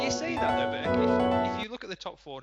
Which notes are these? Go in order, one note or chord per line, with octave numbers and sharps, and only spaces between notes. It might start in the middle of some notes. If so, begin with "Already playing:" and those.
Already playing: A4 B4 C#5 E5 F#5
E5 A5
C#5 F#5
F#2 F#3 B3 B4 E5
A4 C#5
B4 E5
C#5 F#5
E5 A5